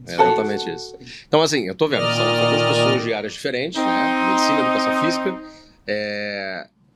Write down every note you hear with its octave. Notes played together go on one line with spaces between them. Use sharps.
F#4 A4 F#5 A5
A#2 D#3 A#4 D5 D#5 F6
C4 D#4